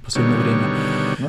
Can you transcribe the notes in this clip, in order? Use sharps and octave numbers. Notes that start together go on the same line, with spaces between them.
B2 D3 D#3 G3 C#5